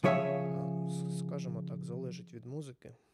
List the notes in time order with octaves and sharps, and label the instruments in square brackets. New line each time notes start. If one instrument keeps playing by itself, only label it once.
[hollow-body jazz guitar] C#3 F3 G#4 C#5 E5